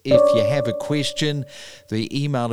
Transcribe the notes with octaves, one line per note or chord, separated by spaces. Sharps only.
C#5 D5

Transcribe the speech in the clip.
if you have a question. The email